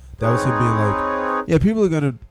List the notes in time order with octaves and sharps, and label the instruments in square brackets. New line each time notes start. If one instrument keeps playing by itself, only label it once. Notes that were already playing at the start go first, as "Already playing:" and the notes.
[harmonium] C4 D#4 G#4 B4 C#5